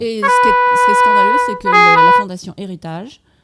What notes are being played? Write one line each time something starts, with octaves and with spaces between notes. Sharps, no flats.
C#5
B4
B4
G#4
B4